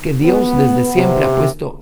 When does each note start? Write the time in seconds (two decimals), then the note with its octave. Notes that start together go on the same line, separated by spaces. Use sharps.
0.25 B3
0.96 C3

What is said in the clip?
que Dios desde siempre ha puesto